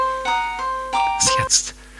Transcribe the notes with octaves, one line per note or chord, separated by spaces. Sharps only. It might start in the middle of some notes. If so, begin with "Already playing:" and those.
Already playing: C5
F#5 A#5 D#6
C5
G5 A#5 D6
C5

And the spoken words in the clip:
Dass jetzt